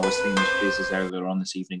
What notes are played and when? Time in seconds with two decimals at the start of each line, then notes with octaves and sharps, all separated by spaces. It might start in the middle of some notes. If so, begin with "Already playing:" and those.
0.03 B4
0.37 C5 D6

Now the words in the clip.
was saying his praises earlier on this evening.